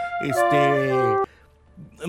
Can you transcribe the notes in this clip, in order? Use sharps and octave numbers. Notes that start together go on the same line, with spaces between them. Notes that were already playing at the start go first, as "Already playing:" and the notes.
Already playing: F5
E5
F4 D5
G4 C5